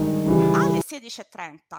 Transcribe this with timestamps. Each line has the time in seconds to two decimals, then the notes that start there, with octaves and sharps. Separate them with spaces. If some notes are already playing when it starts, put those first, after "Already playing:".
Already playing: G2 D#3 G#3 D#4 A#4
0.26 C#3 E3 G3